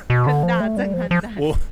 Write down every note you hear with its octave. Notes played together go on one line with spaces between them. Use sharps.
B2
D3
F3
A3
G3
F3
F3